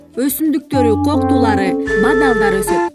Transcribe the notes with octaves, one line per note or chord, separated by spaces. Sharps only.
F#2 D4 G#5
C4 C#4 A4
G1 G#4 A4 A6
F4 A5